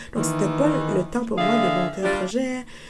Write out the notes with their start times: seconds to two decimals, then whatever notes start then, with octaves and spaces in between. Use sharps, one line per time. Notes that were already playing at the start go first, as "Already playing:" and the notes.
0.15 D#3 E3
1.38 D3 G#4 E5 F5
2.03 G3 D4 F4 G4